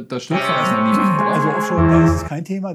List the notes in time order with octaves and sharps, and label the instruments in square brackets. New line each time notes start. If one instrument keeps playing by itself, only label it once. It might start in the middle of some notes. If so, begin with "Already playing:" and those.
[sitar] C3 C#4
[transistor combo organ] G#3
E2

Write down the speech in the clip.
da stürzt doch erstmal niemand, oder? Also Offshore, da ist es kein Thema.